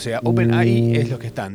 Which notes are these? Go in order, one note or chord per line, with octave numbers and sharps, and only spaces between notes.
A#2